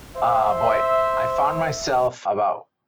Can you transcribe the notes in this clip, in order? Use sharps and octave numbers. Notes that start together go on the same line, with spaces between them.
C5 E5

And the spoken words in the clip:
Uh, boy, I found myself about